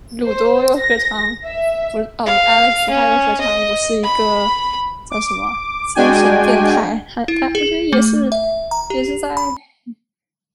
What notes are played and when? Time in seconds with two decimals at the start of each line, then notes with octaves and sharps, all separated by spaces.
0.25 C5
0.79 A#6
1.47 E5
2.26 F5
2.90 C#4
3.40 D#5
4.03 B5
5.10 D6
5.95 G#3 D4 F#4 G5 G#5
7.28 E4
7.55 G#4
7.93 A3
8.32 E5
8.71 A#5
8.90 G4
9.37 B5